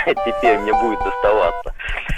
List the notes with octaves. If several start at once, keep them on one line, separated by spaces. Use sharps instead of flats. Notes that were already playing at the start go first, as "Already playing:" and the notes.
D5 G5
A4 F5
B4
G5
G5
F5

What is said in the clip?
теперь мне будет доставаться.